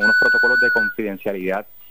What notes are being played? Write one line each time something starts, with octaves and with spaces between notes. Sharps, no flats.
F#6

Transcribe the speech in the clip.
unos protocolos de confidencialidad